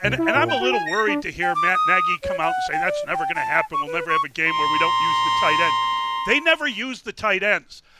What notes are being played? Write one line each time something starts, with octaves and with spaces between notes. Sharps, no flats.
C2
E4
A#2
G5
F#4
G#5
A#6
D4
G5
D6
D#6
C#5
F#5
G5
D5
G5
A5
C#6
B4
C#6
A#5 C6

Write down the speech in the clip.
And, and I'm a little worried to hear Matt Nagy come out and say that's never going to happen. We'll never have a game where we don't use the tight ends. They never use the tight ends.